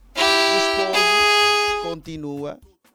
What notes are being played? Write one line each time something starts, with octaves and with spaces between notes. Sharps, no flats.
E4 G4
G#4